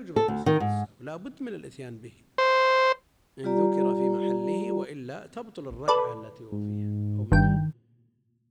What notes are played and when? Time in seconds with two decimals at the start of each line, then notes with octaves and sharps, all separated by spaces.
0.16 A4
0.28 D2
0.46 D#3
0.60 G#2
2.38 C5
3.44 G3 F4 G4 D5 A#5
5.88 A4 B4 D5
6.52 G#2
7.32 G1 D#3 G3 G5